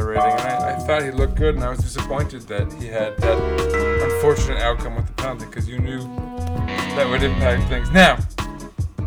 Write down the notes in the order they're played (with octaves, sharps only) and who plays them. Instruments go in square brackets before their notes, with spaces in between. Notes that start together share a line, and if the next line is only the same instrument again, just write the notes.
[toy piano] D#5 F#5 C#6 D6
[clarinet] C5
[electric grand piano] E4 F#4 G4 [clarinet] A#4
[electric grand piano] G#2 E6 B6
[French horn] B3
[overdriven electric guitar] F#2